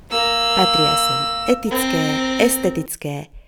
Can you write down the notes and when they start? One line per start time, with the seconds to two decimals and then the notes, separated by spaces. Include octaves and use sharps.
0.11 A#3 E6
1.68 C4 A#4